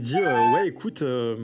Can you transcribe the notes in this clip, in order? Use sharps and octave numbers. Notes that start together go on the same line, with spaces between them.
F#5
G6
G5
A5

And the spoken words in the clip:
dis euh, Ouais, écoute,